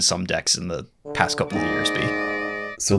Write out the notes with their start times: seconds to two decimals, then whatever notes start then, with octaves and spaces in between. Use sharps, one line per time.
1.06 D3
1.52 G#2 A#3 D#4 D5 D#5 G#5